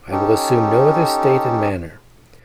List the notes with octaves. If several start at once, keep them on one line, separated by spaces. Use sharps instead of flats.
C#4 D#4 G4 A4